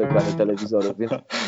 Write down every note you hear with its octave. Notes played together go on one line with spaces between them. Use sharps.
C#3
D#3
E3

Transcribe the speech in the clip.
ekrany telewizorów, więc